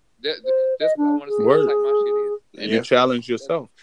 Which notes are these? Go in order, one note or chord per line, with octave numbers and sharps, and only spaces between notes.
C5
D#5
D4
G#4